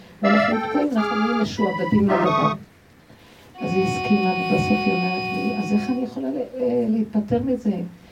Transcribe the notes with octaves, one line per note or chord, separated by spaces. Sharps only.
D5 E5 F5 E6
A4 G5
G#4 D6 F6
B5
D#4 F4 G4 E5
A3 C#6 D#6
F#4 D#7